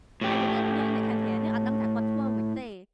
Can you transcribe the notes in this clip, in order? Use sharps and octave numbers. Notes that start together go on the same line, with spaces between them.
A2 G4